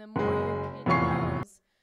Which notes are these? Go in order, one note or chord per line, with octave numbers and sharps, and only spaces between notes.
F#1 G#3
F1 E2 A2 F4 C#6 C7